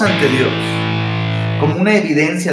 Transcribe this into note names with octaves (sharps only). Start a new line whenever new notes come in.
A2 E3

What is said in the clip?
ante Dios, como una evidencia